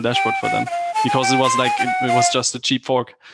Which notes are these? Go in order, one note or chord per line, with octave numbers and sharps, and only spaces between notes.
G5
F#5
F#5
F5
A5
G#5
G5
C6
G#5
G5
F#5
F5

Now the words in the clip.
dashboard for them because it was like it, it was just a cheap fork.